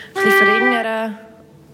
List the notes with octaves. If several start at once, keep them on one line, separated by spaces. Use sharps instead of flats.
G4